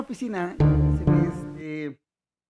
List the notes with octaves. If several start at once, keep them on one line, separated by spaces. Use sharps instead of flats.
D2 D3 D#3
D3 F3